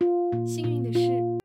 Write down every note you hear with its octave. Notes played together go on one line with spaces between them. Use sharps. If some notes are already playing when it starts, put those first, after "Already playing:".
F4
A#2
A#2
F4